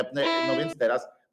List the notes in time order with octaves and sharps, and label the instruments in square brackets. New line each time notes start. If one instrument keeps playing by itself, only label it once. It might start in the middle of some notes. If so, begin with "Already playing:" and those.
[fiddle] E4